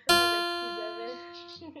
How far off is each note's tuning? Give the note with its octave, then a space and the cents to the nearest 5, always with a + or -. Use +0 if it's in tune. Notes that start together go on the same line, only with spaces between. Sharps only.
F4 -15